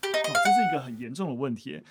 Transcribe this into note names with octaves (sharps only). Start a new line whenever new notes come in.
G4
D#4
D#5
F5
F#5